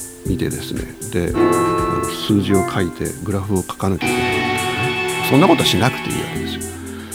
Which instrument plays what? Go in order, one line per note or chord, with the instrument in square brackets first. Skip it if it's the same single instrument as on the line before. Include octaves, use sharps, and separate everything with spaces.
[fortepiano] B2 E3 F3 [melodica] A3 E6
[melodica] F4 C6
[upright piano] B2 [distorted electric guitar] E3 G5 [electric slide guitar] F#4 [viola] A5 C#6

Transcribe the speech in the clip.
見てですねであの数字を書いてグラフを書かなきゃいけなかったじゃない？そんなことはしなくていいわけですよ